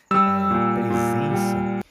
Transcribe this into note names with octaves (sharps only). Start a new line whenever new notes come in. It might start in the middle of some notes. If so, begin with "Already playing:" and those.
G3 E6
A#2
A#2
G3